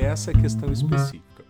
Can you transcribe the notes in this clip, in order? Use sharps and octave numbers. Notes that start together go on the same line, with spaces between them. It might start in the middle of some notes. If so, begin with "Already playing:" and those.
G#2
A2
A2
D#3
C#3